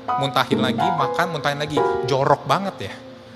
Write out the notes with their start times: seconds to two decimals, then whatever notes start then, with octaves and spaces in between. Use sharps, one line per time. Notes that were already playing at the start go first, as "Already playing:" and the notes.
0.08 F#5 B5 D#6
0.52 G#2 A3 A#3
0.78 F5 F#5 G#5 A#5 B5
0.98 B4 G#5 C6
1.77 F#4 G4 A#4 F5 G#5 B5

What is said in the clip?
muntahin lagi, makan, muntahin lagi. Jorok banget ya.